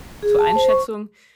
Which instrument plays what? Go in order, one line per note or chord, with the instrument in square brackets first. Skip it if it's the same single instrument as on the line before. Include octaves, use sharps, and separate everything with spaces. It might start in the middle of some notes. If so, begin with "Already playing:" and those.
[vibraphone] G#4
A5
C5
C#6